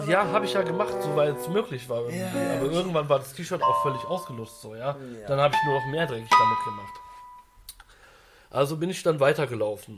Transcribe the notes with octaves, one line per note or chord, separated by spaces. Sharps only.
B2 C#4
A#4
G3
B3
C#4
D5 E5 A#5 C6
A5
B5 D#6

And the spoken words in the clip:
Oder? Ja, habe ich ja gemacht, soweit es möglich war irgendwie. Ja, ja, Aber okay. irgendwann war das T-Shirt auch völlig ausgelust, so, ja. Ja. Dann habe ich nur noch mehr dreckig damit gemacht. Also bin ich dann weitergelaufen.